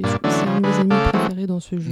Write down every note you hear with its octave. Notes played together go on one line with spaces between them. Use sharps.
G2 A#2 D4
D3 E3 F#3 A3 C#4 D4
C#3 F3
D3 G#3 B4
C#3 A3 A4 F5 D6
E3 F#3 G#3 A3 C4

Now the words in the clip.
Ouais. C'est- un de mes ennemis préférés dans ce jeu.